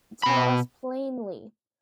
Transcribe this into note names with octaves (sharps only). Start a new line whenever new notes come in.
B2 B5